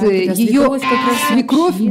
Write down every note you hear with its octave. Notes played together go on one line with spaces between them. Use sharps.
C3 C6
D4